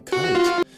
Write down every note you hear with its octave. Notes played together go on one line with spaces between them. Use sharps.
F#4
F4